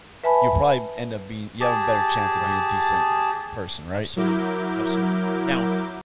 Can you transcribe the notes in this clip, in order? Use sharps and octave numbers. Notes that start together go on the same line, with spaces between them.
B4 E5 G#5 A5 B5
G4 G#4 A5
F#3 E4 A#4 D6 G6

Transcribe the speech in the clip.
you'll probably end up being, you have a better chance of being a decent right, right. person, right? Absolutely, absolutely. Now,